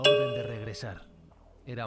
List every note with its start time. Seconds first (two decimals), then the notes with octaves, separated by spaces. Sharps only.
0.04 G#4 D5 F7 F#7